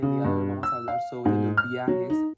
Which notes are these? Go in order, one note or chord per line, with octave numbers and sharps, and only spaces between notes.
C#3
G2
E6
F5
G#2
F6
F#3
D#4